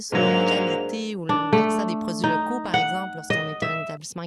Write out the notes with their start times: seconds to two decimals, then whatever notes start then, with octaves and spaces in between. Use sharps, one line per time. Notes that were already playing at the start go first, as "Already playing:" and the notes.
0.12 G#2 F#3 A#3 D4 G#4 C5 F7
1.29 D4
1.53 A3
2.24 D#4
2.74 F#5
3.30 D#5
3.62 E5